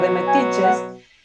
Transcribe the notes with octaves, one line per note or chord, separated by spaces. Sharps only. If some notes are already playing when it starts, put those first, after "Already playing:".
Already playing: B2 F#3 B3
G#5
F#5